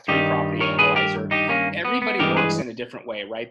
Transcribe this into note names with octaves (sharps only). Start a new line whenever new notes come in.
G2 D#3 G3 D#4 G4
A#4 C#5
G#4 B4
G4 A#4
D#4 G4
A#3 C#4
B3
B3
G2 E3 G#3 G4 A#4
G#4 B4